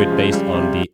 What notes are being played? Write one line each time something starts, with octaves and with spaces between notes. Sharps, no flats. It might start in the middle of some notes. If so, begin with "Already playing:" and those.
Already playing: C#3 F3 G#3 F5
C#3
G3
C3